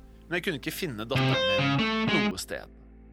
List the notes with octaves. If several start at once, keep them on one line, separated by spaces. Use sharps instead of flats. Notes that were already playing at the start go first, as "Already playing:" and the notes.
C3
C5
C#3
A3
G#3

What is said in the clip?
men jeg kunne ikke finne datteren min noe sted.